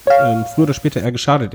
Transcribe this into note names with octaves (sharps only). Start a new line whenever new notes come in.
C#5 F5